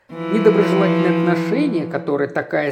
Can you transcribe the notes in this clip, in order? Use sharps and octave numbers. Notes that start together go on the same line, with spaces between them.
E3 F3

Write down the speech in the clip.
недоброжелательное отношение, которое такая